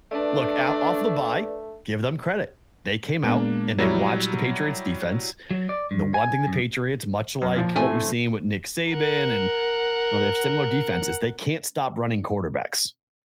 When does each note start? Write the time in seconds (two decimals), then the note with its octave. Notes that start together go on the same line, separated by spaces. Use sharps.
0.11 A3 D4 B4 D5
3.24 A#2 G#3 A#3 B3 D4
3.78 F#3 G3 E4
5.51 F#3
5.69 D5
5.91 G2
6.14 G#5
6.47 F#2
7.42 F#2
7.56 A#2 F3
7.76 A2 A3 C4 G#5
8.91 A#4 F#5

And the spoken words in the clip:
look out off the bye, give them credit. They came out and they watched the Patriots defense. The one thing the Patriots, much like what we've seen with Nick Saban and well, they have similar defenses, they can't stop running quarterbacks.